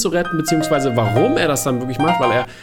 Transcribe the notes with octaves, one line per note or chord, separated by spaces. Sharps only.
D#6 G6
F5
D#5
F5
F5
D#5 G5
G5
F5 A#5
G5 C6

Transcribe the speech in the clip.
zu retten, beziehungsweise warum er das dann wirklich macht, weil er